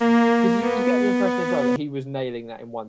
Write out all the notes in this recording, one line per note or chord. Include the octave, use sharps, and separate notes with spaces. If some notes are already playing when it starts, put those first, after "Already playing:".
Already playing: A#3
B3